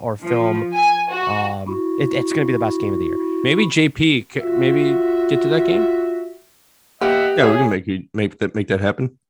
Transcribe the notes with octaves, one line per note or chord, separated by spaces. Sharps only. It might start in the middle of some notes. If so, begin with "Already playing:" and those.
F3
G#5
F#4
E4 F#4
F4 F#4 E5
A#3 B3 G4 D#5 E5 F#5
G#4 C#5 E5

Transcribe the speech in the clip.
or film. Um, it- it's going to be the best game of the year. Maybe JP, maybe get to that game. Yeah, we can make you make that make that happen.